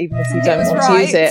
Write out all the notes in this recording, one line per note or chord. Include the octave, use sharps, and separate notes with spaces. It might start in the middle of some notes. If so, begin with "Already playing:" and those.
B2 D#5 E5
F3 G#3 C4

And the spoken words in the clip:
even if you don't want right, to use it.